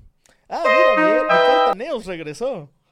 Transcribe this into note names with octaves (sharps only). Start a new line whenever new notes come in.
C5 D#5
D#4
B4 D#5 E5 G5